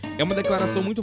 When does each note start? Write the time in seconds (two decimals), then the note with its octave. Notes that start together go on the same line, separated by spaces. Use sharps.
0.03 D#4
0.30 D5
0.44 C#5
0.58 A2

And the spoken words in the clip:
É uma declaração muito